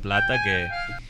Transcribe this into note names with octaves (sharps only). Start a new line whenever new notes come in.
G5
G#5
G5
F5